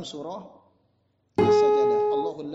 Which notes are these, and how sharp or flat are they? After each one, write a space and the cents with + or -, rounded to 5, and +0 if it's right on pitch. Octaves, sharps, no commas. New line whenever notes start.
G#4 +15